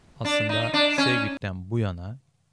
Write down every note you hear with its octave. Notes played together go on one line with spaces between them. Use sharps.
D4
D#4
D4
C#4